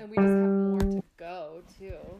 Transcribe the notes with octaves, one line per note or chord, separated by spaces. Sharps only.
G3